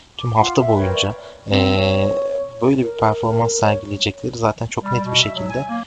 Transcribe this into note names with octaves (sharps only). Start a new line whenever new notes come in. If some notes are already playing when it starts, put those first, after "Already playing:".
D6
F4 F5 F#5 C6
E5
A#4 B4 C#5 G5
D5 C#6
C4
C#5
A#4
C#5
G3
B2
E5
F#3
G#5
A#3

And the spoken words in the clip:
Tüm hafta boyunca e, böyle bir performans sergileyecekleri zaten çok net bir şekilde